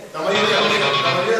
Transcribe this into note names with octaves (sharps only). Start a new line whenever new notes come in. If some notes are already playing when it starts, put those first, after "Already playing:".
C#3
D3
G3
G#3
D3
C#3
C#3
C3